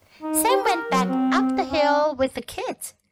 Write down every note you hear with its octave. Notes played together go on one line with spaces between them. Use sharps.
D#4
G4
A#4
F#3
C4
C#4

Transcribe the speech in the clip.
Sam went back up the hill with the kids.